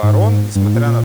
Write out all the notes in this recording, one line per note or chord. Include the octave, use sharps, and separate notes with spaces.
G#2
G2
G#2
A#2
A#2